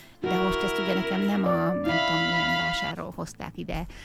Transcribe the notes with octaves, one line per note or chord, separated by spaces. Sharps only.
E4 F#4 A#4
D5
E4 F5 B5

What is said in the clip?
de most ezt ugye nekem nem a, nem tudom milyen vásárról hozták ide